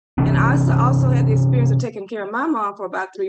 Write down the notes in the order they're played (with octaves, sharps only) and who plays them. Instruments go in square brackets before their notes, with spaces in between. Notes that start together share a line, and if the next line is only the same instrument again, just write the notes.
[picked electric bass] C3 E3 B3 C#4